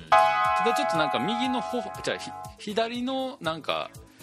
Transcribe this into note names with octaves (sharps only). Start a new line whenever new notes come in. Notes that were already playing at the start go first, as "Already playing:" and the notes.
E5 F#5 G#5 C6 D#6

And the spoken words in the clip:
ただちょっとなんか右のほじゃ左のなんか